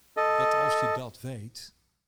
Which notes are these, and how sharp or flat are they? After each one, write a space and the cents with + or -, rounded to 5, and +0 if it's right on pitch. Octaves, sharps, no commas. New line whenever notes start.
A4 +0 D#5 +0